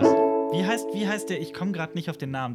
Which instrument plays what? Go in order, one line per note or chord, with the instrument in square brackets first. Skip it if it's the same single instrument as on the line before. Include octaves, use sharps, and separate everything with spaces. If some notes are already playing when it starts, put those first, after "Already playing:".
[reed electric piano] C#4 E4 A4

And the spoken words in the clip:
aus. Wie heißt, wie heißt der? Ich komme gerade nicht auf den Namen.